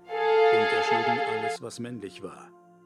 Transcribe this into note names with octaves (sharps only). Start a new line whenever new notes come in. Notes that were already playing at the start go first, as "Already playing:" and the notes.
G#4 A4 F5